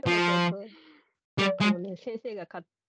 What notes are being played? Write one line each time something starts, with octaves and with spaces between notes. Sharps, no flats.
F3
G3
G#3